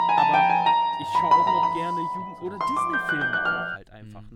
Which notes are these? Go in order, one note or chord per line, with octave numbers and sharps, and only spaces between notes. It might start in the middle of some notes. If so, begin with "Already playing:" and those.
Already playing: A#5 B5
G#5
A5
G5
G#5
A#5
B5
B5
A#5
B5
C6
D6
G6
F#6
G6
F#6
F6